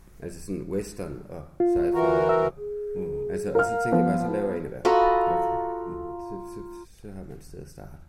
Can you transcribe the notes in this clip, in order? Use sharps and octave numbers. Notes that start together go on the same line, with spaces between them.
F4
E3 F#4 A#4
E5
G#4
A#4 F5 F6
F3 B3
F4 F#4 A4 D#5 A#5 B5